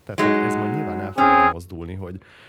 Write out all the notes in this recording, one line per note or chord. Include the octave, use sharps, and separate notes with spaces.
F#3 G#3 D#4
C4 C#4 G#4